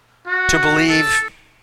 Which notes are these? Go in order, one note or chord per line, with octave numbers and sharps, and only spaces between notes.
F#4
A4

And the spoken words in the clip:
to believe